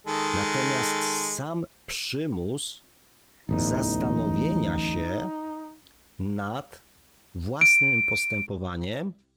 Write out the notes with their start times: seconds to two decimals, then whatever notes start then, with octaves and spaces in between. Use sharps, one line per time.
0.07 D#3 G#3 A4
3.49 D1 A1 E2 D#4
7.61 D7